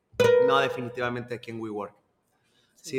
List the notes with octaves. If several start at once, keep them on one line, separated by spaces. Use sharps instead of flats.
A#4 B4